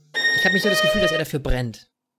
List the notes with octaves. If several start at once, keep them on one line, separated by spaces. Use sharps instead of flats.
A#6
D#5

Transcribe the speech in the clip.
ich habe nicht so das Gefühl, dass er dafür brennt.